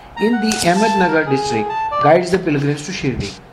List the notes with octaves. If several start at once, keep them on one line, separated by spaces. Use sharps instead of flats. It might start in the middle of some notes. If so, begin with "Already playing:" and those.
A#5
F#5
A5
A#4
G#4
A5
D5